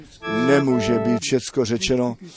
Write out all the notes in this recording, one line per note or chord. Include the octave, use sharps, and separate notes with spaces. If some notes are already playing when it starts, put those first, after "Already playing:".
F3 E4 A4 D6 E6 G#6
G3 A4 E5